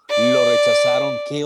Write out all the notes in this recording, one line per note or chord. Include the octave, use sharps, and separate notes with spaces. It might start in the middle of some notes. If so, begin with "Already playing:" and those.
D5